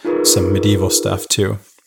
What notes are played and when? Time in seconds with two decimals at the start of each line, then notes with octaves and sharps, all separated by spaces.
0.05 D#4 F4 G#4 A#4 B4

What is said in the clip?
some medieval stuff too.